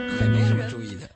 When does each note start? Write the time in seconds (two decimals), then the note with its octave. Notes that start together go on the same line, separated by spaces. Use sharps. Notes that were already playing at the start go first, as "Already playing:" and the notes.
Already playing: B3
0.20 A2